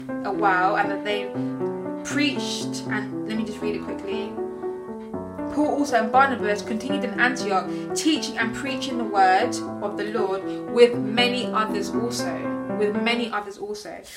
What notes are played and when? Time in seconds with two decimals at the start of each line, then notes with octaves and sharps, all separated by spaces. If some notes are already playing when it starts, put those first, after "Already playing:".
Already playing: C3
0.09 C4
0.34 E3
0.59 E3
0.84 D4
1.10 B3
1.35 C3
1.60 F#3
1.85 D4
2.10 C3
2.36 A3
2.61 C3
2.86 C3
3.12 E3
3.36 E2
3.62 E2
3.87 D4
4.12 A3
4.37 F#4
4.63 F#4
4.88 A3
5.14 F#2
5.38 D4
5.64 D4
5.89 B3
6.14 G2
6.39 F#3
6.64 F#3
6.90 G3
7.15 E3
7.40 G3
7.65 E3
7.90 F#4
8.16 A3
8.41 B2
8.67 C4
8.91 E4
9.17 B3
9.42 A2
9.67 A2
9.92 E3
10.17 F#4
10.42 E3
10.68 B3
10.93 C3
11.18 G3
11.43 G3
11.69 E2
11.94 B2
12.19 C4
12.44 C4
12.69 G3
12.95 A3